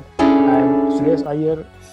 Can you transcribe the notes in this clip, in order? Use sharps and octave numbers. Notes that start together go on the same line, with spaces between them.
C#4 D4 E4 G#4 A4 C#5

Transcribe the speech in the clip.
that And Shreyas Iyer,